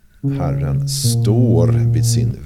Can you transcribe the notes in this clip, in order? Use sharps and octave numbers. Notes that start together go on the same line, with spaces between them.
C#3
A#2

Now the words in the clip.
herren står vid sin